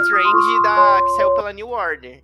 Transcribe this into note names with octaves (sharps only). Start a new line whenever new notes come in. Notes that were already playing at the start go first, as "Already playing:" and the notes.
Already playing: F4 F6
D#6
C6
F4 C#6
C6
C#5 C6
C#5